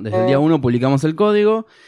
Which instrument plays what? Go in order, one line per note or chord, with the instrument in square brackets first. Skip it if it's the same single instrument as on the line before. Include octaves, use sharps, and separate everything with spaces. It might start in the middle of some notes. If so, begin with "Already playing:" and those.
[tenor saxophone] F#3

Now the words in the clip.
Desde el día uno publicamos el código.